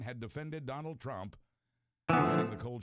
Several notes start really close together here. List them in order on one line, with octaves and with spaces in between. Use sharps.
E3 B3 D3 F3 A3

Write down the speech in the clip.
had defended Donald Trump, getting the cold